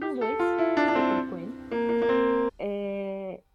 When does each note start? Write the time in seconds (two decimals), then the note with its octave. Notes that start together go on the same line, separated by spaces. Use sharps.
0.01 G4
0.21 A4
0.39 F4
0.58 E4
0.77 D4
0.88 D4
0.95 C4
1.71 A#3
1.89 A#3
2.02 A#3
2.09 C4